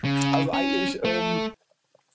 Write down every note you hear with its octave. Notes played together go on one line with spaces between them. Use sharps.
C#3
C#4
A3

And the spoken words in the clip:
Also eigentlich, ähm,